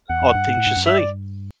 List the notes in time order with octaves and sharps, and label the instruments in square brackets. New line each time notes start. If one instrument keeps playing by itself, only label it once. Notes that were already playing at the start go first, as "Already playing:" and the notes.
[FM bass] E2 [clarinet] F#5
[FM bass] F2
G2
G#2
A2
G#2
F#2
[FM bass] G2 [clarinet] E5
[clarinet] D5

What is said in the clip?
odd things you see.